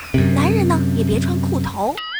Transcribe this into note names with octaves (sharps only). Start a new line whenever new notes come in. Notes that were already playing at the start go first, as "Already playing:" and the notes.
F#2 C3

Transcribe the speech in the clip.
男人呢也别穿裤头，